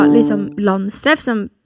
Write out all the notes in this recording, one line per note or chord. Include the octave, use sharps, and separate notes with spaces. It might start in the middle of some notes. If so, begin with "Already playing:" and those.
Already playing: D3 D4